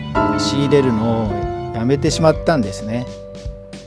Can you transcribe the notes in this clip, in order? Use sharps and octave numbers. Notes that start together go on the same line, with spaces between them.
G#2 D3 E5 A5 B5 F6
F4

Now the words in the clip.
仕入れるのをやめてしまったんですね。